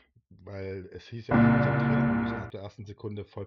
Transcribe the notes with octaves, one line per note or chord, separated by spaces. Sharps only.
C2 A#2 C#3